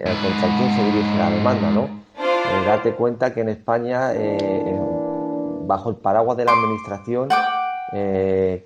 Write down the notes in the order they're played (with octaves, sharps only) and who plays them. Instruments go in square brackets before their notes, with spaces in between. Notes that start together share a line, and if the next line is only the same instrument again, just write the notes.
[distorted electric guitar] G#2 B4
[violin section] D4 E4 F4 C5
[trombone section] E3 A#3 D4
[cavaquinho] C6 D6
F#5 G5 D6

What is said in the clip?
contra quién se dirige la demanda, ¿no? Eh, darte cuenta que en España, bajo el paraguas de la administración, eh,